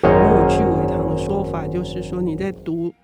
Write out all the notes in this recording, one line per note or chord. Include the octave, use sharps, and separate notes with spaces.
G#1 F#2 D#3 A#3 C#5 D#5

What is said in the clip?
如果据伟堂的说法，就是说你在读。